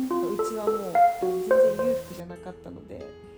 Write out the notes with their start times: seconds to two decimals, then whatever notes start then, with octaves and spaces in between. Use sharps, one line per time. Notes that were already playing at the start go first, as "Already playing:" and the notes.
Already playing: C4
0.11 F4
0.39 A4
0.67 A4
0.95 F5
1.22 F#4
1.51 C5
1.79 C5